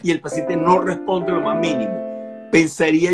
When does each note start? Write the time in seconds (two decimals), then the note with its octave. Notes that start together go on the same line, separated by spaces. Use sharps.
0.32 C4 E4
0.47 B3 D4
0.61 C4 E4
0.76 D4 F4
1.20 E4 G4
1.32 D4 F4
1.43 A3
1.54 B3
1.64 A3 C4